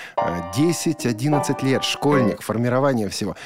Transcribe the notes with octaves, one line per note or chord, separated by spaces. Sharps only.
D5 F5 G5 A#5 C6
D#4
F#4 D5 G5 A5 B5 D6
G2 A#4 C5 C#6 B6